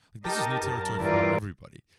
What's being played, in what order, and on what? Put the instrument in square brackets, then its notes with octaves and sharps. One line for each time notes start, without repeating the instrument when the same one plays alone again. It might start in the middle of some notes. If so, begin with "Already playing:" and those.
[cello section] D#4 [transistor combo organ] G4 A#4 A5
[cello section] F#2 [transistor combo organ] A#4 A5
[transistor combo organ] G2 E3 [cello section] F4 A#4 D5